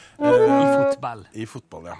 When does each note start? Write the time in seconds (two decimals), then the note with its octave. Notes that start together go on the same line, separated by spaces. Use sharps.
0.21 D4
0.30 B4
0.39 A4
0.48 C#4